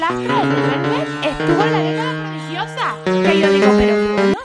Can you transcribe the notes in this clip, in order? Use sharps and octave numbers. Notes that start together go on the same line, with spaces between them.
B2
C#3
D3
C#3
D3
C#3
D3
C#3
D3
D#3
D3
D#3
F#3
G3
G3
G#3
G3